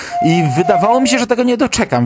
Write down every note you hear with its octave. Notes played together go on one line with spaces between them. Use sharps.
F5
F#5
F5
F5
D5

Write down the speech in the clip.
I wydawało mi się, że tego nie doczekam.